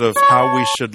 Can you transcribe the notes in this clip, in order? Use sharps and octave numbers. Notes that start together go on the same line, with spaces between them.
C#5
C#6
A5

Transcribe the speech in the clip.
of how we should